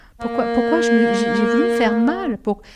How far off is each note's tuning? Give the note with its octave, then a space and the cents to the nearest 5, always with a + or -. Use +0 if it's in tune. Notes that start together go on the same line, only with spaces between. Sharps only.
A#3 +5